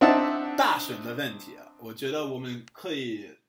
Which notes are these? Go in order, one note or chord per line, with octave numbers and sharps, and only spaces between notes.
C4 D4 D#4 E5 F#5 A5